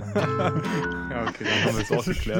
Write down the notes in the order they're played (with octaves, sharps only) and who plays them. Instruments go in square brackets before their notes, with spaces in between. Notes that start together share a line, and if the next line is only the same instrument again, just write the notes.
[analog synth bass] G#2 [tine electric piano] G3
[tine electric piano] C3 C4 [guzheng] A4 C5 G#5
[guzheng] F2
[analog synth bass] C#2 [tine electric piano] F#6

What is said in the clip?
okay, dann haben wir es auch geklärt.